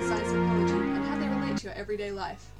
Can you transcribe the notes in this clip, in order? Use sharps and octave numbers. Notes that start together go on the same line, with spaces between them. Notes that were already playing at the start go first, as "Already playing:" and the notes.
Already playing: F2 F3 A#3 F4 A#4
D#3 G#3 C#4